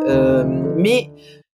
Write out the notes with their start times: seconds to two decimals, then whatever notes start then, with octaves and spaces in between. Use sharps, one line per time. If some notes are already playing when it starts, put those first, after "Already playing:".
Already playing: D#4
0.09 D2
0.27 D2
0.45 F3
0.64 D3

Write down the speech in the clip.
Euh, mais